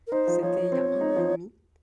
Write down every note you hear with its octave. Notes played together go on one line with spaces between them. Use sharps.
A#4
D#4 C5
F3
F3 C#5
F3
C4
C4
D#4
F3